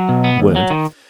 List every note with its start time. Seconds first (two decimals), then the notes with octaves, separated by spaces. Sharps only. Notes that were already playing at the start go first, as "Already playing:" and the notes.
Already playing: F#3
0.09 B2
0.24 B3
0.39 D#2
0.56 F#3
0.70 D#3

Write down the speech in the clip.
weren't.